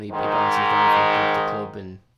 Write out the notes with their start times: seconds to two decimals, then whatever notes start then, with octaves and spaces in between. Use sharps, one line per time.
0.12 G#2 D#3